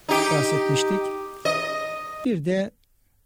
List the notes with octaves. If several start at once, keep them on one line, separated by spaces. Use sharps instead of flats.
D#4 G4
D#5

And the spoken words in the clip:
bahsetmiştik. Bir de